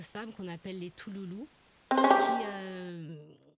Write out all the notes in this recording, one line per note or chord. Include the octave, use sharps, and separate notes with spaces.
C4
C5
C#4
G4